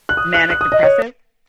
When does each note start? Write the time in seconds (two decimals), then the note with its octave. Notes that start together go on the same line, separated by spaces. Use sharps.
0.09 F#6
0.17 D#6
0.34 F#6
0.50 F#6
0.61 D#6
0.72 D#5
0.83 C#5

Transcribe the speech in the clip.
manic depressive.